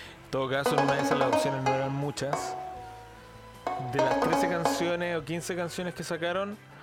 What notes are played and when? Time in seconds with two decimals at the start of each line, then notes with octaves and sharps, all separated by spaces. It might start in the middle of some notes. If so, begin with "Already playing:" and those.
0.66 B3
0.78 C#4
0.88 C#4
0.99 C#4
1.11 B3
1.21 C#4
1.33 D#4
1.66 G#4
2.33 F#4
3.67 F#4
3.99 D#4
4.11 C#4
4.22 B3
4.33 C#4
4.65 C#4